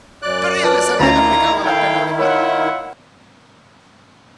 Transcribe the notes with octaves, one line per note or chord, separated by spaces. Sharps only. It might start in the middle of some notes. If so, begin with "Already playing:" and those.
F#2 D5 F#6
F4 B4 A5
D2 D#3 C#4 D4 E4 F4 A#5 A6
A4 F5 G5 G#6
F4 A#4 C#5 D#5 E5 F#5